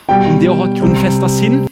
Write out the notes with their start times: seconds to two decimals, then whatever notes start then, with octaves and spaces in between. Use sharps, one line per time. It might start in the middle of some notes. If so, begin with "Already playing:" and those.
0.09 B2 G3 G5
0.82 C3 G3